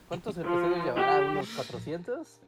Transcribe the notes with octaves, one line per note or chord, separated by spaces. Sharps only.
F3
G4